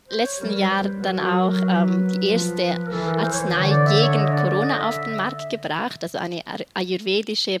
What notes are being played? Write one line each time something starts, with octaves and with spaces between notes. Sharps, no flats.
C5
C#5
G3 A#4
B4
C5
B4
F#3 B4
A#4
A4
A#4
A4
A#4
B4
F3
A#4
E3 A4
A#4
C5
C#5
C5
C5
D3 C#5
D5
E5
C#5
D#5
D5
C#5
D5
D#5
E5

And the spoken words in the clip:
letzten Jahr dann auch ähm, die erste Arznei gegen Corona auf den Markt gebracht, also eine ayurvedische